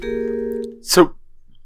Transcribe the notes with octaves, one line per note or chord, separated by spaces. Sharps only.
A#3 G4 G#4 A#4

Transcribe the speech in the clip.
So